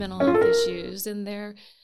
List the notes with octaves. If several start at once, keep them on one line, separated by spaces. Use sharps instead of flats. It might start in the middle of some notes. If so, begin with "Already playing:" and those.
C#4
F4
A4
A#4